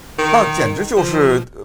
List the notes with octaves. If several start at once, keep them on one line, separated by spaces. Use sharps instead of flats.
D#3
F3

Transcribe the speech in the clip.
那简直就是